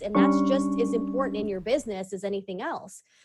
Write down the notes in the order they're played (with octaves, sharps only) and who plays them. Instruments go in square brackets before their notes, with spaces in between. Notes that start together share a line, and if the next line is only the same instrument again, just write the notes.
[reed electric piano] G3 C#4 D4 C#6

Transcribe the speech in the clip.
And that's just as important in your business as anything else.